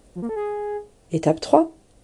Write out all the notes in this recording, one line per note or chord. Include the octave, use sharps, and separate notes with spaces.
F3
A#3
A4
G#4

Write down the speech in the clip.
Étape 3.